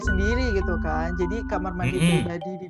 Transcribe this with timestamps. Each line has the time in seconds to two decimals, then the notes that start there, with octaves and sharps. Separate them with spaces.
0.04 G1 D2 F#6